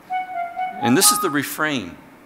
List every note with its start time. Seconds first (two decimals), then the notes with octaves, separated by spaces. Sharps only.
0.10 F#5
0.34 F5
0.57 F#5
0.81 G#5
1.04 D#6